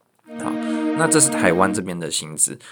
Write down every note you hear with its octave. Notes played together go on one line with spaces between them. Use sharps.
A#3 D#4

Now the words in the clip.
好，那这是台湾这边的薪资。